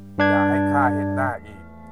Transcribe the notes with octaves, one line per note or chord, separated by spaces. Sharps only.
G2 D4 G#6